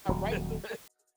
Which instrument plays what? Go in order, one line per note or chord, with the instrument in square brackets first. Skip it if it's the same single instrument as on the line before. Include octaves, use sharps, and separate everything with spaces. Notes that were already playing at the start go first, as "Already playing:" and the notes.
[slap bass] D#1 F#3